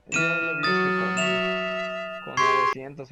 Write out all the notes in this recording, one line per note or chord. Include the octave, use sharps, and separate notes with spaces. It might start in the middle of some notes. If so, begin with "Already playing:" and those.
E3 F6 D#7 E7
F#3 F#4 D#6 A6
E5 E7 F7
G4 G#4 C6 C#6 G#6 C7